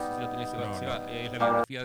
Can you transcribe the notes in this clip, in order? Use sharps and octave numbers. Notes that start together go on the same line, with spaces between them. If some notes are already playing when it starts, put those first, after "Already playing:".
Already playing: G3 B3 D#4
A#2 G3 A#3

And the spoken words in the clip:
sé si lo tenés, se va, se va, es la biografía